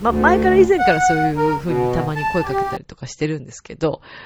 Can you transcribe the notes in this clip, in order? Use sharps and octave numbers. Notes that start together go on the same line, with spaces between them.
D2
F#5
A#4
B2
A5
G4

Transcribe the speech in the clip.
ま前から以前からそういう風にたまに声かけたりとかしてるんですけど、